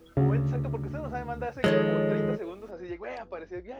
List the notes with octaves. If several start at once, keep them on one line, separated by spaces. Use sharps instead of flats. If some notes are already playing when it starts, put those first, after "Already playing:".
D2 C#3
D#3 F3 G#3 A4 C#5 D#5